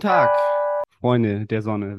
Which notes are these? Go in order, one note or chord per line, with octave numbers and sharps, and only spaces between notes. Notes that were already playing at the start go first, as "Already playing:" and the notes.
D5 G5 G#5 B5 F#6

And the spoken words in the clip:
Guten Tag, Freunde der Sonne.